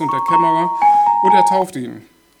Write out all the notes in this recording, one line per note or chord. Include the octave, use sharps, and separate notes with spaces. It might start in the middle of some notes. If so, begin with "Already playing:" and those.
Already playing: A#5
C#6
C#6
A#5
G#5
G#5
A#5
A#5
G#5